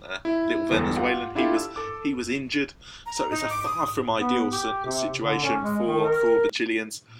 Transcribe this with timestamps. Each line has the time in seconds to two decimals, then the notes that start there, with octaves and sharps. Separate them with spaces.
0.25 E4
0.70 G1 E2 D#4 A4
0.96 F4 G4 F#5
1.35 D4 E4 F4 G4 A4
1.57 E6
1.76 A4 D6
3.06 A#5
3.30 D#4
3.50 D6
3.66 D#6
4.19 B3
4.50 G4
4.85 C3
5.20 D3
5.44 C#4
5.63 G#3
5.85 D#3
6.04 A#4